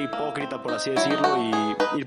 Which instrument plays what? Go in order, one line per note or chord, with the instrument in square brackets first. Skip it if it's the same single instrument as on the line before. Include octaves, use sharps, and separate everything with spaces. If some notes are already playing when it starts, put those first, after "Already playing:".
Already playing: [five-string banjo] E4
A#3
C4
D#4
F#3 E4
D#4
A3 F#4
B3 G#4
D#4 B4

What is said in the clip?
hipócrita, por así decirlo, y ir